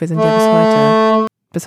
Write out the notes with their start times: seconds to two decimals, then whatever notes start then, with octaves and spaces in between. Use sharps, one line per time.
0.16 A3